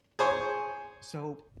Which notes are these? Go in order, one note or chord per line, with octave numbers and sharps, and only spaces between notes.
G#4 C5 C#5